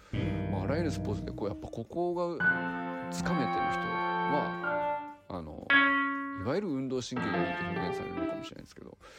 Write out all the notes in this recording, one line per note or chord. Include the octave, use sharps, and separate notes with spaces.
B1 G2 D#3 E3 D#4
F3 C4 A4 F#6
C4 C#5 G5
A4
D4 F6
C#4
F2
F3
G4
E4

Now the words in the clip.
まあ、あらゆるスポーツでこうやっぱここがつかめてる人はあのいわゆる運動神経がいいと表現されるのかもしれないですけど